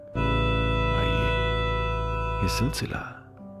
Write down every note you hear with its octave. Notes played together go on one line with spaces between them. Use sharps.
A1 C#3 B4 E5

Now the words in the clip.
आइए, ये सिलसिला